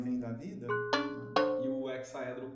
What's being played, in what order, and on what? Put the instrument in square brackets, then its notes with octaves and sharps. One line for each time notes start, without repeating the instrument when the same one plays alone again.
[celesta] G#4 C6 F#6
[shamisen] C#4 D4 D5
[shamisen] D3 C#5 [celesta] C5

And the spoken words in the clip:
vem da vida? Né? E o hexaedro